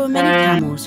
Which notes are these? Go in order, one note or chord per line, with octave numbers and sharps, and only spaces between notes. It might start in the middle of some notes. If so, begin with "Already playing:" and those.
F3